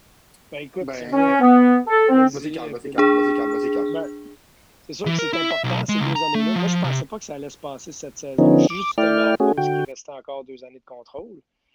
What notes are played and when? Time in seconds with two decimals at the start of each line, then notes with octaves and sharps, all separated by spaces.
1.12 C#4
1.41 B3
1.87 A4
2.09 C4
2.98 D4 G#4
5.06 E3
5.19 A#4
5.33 E4
5.51 E5
5.64 B1
5.89 G#3
6.00 C#2
6.16 A#5
6.35 A3
6.56 F3
6.84 C3
8.38 D3 F3 B3 C#4 D#4
8.70 D6
8.98 A3 E4 D5 G5 F6
9.40 A3 C#4 F#4 G#4
9.57 D3 F#4 G5